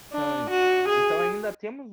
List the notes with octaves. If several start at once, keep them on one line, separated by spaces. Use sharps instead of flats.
D4
F#4
G#4